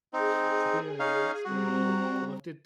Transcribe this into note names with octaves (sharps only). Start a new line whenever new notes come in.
C4 D#4 G#4
C#4 D#4 F5
G3 C4 F#4 A#5